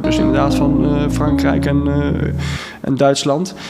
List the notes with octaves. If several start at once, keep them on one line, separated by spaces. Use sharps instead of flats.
A#1 D#4
F3 D#4
A#2
A#1 C4
A#1
F3
A#2
A#1
D#2 C#4
F3
C#3
D#2
D#2
F3
C#3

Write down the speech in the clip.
Dus inderdaad van eh, Frankrijk en, eh, en Duitsland.